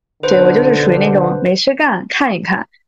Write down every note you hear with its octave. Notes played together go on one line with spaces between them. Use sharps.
B1 D3 B4 C5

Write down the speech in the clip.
对我就是属于那种没事干看一看，